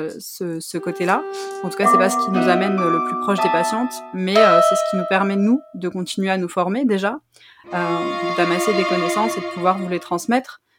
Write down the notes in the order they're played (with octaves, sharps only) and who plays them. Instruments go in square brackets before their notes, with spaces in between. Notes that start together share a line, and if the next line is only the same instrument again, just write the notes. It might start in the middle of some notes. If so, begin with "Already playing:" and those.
[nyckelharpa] G4
[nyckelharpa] B3 A#4 [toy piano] E5 F#5 D6
[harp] B3 D#4 F#4 D#5 E5
D6
E5 A5 D#6
[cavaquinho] D#5 E5
[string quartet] F4 D#5 F5 C#6